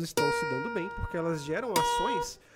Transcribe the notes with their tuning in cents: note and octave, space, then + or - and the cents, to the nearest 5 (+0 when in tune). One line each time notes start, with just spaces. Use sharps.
A#4 +15
A#4 +40